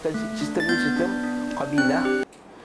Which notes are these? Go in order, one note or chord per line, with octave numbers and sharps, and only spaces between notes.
A3
D4
A6
B3 G6
D4
D4
D4
C4 F#6
G4